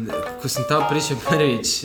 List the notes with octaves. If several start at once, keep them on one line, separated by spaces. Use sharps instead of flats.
D#3 D5
B3
D5
F#3 G#4 A#4
F3 A#3 G#4 C#5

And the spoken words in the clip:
ko sem tam prišel prvič,